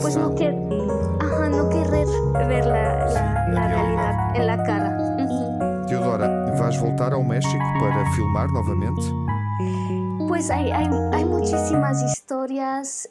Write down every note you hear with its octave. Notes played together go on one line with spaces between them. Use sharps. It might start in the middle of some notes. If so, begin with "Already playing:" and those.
Already playing: C#3 F3 G#4 A#4 D#5 F#5
C#4
F3
G#3 C#5
B4
A#4 C#5
F2
F2 B4 D#5
G#4 B4
F2
A#4
C#2 G#4 B4
G#4
A#4
C#2
C#5 F5
C#2 D#5 F#5
D#5 F#5
C#2 C#5 F5
C#5 F5
G#2 F5 G#5
F5 G#5
F3
G#5 B5
F3 A#5 C#6
G#5 B5
G#2
F#5 A#5
F3 D#5 F#5
D#5 F#5
D#4
F5 G#5
D#4
B3
F#3 C#5 F5
F#3
C#5 F5
F#3 D#5 F#5
C#3
C#3
C#3
C#3 A#5 C#6
G#5 B5
C#3 A#5 C#6
G#5 B5
F2 A#5 C#6
F2
F3
A#3
G#2 G#5 B5
F#3
F#3
D#4
F2 F#5 A#5
F5 G#5
F2
A#4
B3 G#4
G#4
G#3
D#5 F#5
C#3 D#5 F#5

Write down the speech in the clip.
Pois não quer Ajá, no querer ver la, la, la realidad en la cara. Uhum. Teodora, vais voltar ao México para filmar novamente? Pues hay, hay, hay muchísimas historias,